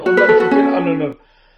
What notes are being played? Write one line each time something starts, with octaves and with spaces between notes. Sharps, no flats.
F#4
B4
A4
F#4
C#4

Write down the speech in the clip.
ondan fikir alınır.